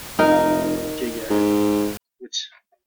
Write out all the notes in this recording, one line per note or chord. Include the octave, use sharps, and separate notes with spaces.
F1 D#4 A#4
G#2